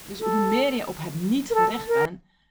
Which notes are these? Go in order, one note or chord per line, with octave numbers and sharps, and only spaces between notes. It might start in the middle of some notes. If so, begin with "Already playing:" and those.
A4
A#4
A4
A#4